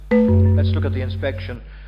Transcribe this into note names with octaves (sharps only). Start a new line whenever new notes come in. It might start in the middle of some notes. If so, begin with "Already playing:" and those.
A3 B4
F#2
F#2